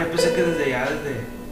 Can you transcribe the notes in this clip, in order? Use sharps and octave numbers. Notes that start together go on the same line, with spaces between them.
B4